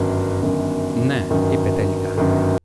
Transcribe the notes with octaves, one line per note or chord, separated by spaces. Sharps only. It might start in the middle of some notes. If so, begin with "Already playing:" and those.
Already playing: G1 F#2 D#3
G1 F#2 D#3
G1 F#2 D#3
G1 F#2 D#3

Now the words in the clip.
Ναι, είπε τελικά.